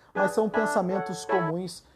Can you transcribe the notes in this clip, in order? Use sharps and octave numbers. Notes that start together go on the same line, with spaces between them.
D4 G#4 B4 D5 G#5
D4 A4 E5 G#5 B5
A4 C#5 F#5
E4 A4 C#5 G#5 B5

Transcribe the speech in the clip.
mas são pensamentos comuns